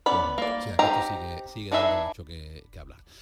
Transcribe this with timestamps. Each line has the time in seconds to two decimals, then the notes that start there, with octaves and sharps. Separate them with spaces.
0.06 B3 C#4 D5 B5
0.38 A#3 D5
0.79 C4 D#4 G4 A#5
1.72 D4 D#4 G#4 B4 E5